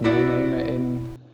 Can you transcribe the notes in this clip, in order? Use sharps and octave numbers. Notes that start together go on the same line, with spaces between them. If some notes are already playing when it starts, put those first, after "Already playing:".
E4 F#4 D5 F#5